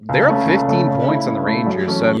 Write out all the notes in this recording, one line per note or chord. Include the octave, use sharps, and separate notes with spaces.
C#2
C#3 A3 C#4
C#2
C#3 A3 C#4
C#3
A3 E4
C#3
A3 E4
F#2
E3 A3 C#4